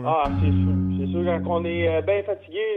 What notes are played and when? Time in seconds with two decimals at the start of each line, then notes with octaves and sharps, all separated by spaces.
0.25 F#2 C#3